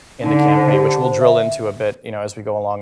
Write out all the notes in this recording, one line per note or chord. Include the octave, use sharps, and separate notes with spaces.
D3 D#4
D#4
C5
G4
A5
C5
E5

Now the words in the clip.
in the campaign, which we'll drill into a bit, you know, as we go along